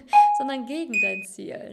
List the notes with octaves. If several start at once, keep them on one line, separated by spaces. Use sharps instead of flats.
G#5
D#7